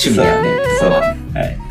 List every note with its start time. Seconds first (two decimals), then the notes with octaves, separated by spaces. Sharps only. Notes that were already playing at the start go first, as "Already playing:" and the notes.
0.19 A4
0.44 B4
0.58 C#5
0.66 B4
0.78 C#5
0.90 C#5
1.01 E5